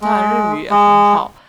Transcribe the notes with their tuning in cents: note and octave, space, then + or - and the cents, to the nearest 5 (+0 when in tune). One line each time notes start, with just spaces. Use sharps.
G#3 +20
G#3 -20